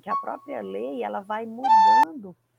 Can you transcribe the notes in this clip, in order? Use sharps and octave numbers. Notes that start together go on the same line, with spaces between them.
C#6
G5
A5